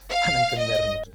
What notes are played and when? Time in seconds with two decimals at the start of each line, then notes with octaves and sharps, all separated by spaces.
0.10 F5
0.58 D#5